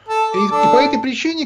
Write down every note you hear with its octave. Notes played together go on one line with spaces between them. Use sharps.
A4
D6
D4 A4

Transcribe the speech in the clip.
И, и по этой причине,